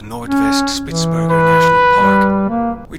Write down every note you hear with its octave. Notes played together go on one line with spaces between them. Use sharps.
C#4
E3
B4
G3
A#3